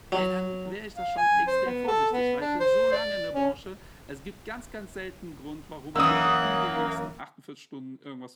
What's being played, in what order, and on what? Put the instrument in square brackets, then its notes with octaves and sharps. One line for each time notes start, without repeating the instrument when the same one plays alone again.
[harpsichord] F#3
[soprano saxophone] F5
G#5
C5
B3
A4
B3
D4
C5
D5
C#4
[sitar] F#2 D3 E3 [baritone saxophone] A#3 [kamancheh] F#5 [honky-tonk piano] D#6 E6